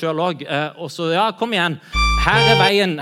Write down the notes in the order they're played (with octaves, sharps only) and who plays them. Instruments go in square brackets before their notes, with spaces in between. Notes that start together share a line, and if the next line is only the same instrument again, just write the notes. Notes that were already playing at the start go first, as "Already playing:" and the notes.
[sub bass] A1 [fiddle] D6
[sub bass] C#3 [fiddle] A#4 G5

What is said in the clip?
sjøl òg. Eh, og så ja, kom igjen. Her er, veien,